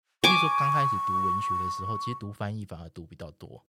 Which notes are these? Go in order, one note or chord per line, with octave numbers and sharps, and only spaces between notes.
G#5 C#6 D6